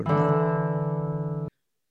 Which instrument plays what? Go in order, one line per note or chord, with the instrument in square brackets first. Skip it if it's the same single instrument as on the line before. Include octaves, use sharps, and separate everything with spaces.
[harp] D3 E3